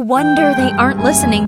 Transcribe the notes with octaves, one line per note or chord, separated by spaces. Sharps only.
E3 G5
G#3
G2
G2
F#1 G#5
E2